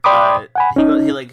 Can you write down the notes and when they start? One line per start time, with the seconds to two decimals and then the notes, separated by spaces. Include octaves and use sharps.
0.04 D5 G5 B5 C6 D6 D#6
0.55 F#5 G#5 B5
0.76 C#4 D#4